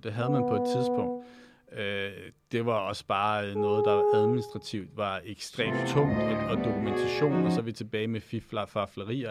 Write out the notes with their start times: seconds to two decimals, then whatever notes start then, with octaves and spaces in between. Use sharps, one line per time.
0.23 B3
3.56 G#4
5.63 C3 E3 A3 B3 F4 A4
6.09 D2 A2 A3 C5 D#5
6.51 G3 A3 B3
6.83 B2 F#4 G#4 D5
7.29 F3 C#4 D#4 F#4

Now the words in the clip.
Det havde man på et tidspunkt. Øh, det var også bare noget, der administrativt var ekstremt tungt, og, Ja. og dokumentation, og så er vi tilbage med fifler faflerier.